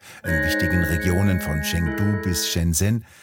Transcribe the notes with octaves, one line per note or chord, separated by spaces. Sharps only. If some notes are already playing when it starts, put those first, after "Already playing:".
G#3 D#4 C5 C#5 F#6 G#6 A#6
C#7
E4 A4 F#6